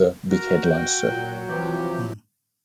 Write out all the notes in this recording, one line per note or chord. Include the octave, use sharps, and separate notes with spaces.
F#4 A#4
G5
A#2 F#3
C3 E3 F3 G4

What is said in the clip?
uh, big headlines. Uh. Mm.